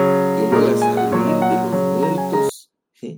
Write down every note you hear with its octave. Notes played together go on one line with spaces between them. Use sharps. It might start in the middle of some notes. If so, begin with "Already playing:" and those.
Already playing: C#3 F#3
A#2 G#3 A#4
G#5
F#5
A#2 F#3 C#5
D#5
F#5
C#3 F#3
A#5
G#5
C#3 G#3 A#5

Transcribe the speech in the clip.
Yo voy a salir de los muertos